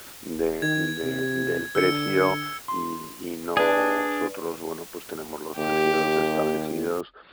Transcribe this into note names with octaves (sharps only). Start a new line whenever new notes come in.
D#3 G#6
C3
D3 E6 C#7
C6
D4 G#4 B4 D5
D#2 G4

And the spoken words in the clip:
de, del precio y, y, nosotros, bueno, pues tenemos los precios establecidos